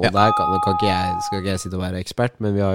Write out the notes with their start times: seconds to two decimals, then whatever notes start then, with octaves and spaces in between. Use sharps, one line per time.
0.17 G#5 D#6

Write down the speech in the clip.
Og Ja. der kan, kan ikke jeg, skal ikke jeg sitte og være ekspert, men vi har